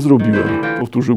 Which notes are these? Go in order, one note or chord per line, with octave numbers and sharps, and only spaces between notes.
D#3
A3 E4 B4 C5
D3 E3 G3
E3 F4 G5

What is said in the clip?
zrobiłem, powtórzył